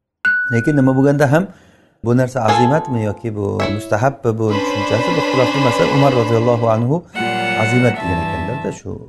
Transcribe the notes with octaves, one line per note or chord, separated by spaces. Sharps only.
F#6
F4 G#4 A4 G#5 A5
E4 C#5 E5
C#4 D4 B4 C5 B5
A#2 F#3 G3 F4 F#5 E6
G2 E3 E5 A5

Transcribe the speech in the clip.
Lekin nima bo'lganda ham bu narsa azimatmi yoki bu mustahabmi bu tushunchasi bu ixtilofli masala umar roziyallohu anhu azimat degan ekanlarda shu